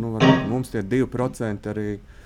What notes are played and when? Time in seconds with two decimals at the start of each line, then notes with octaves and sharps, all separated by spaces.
0.21 F2 C3 G4 C#5 D#5 A#5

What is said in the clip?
nu, varbūt mums tie 2% arī,